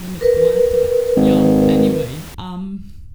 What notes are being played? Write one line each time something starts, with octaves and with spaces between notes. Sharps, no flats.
A#4 B4
G#1